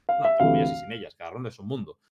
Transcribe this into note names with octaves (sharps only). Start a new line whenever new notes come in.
F5
E5
D2 C3 E3 A3 F5